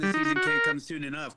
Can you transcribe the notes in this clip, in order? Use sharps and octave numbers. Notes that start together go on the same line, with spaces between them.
G3
D#4
D#4
F#4
A#4